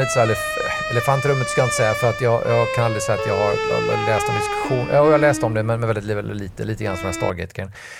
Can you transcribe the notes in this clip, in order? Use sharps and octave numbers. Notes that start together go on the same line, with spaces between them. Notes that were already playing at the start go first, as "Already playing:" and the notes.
Already playing: E5
D#5
D5
C5
C#5
A4
G#4
D4
D#4
E4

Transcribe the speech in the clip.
lite så här elefant i rummet ska jag inte säga för att jag, jag kan aldrig säga att jag har läst om diskussion, ja jag läste om det men med väldigt, väldigt lite, lite grann från Stargate-grejen.